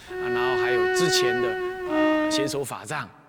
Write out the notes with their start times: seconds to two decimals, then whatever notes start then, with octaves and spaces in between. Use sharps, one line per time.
0.12 F#4
1.89 D#4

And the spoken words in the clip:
啊，然后还有之前的啊，贤首法藏，